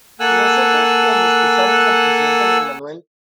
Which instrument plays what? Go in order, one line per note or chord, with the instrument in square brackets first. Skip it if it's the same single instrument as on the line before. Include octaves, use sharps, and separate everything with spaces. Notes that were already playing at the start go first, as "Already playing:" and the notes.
[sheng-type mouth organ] A#3 A4 F#5 G#5 E6 F#6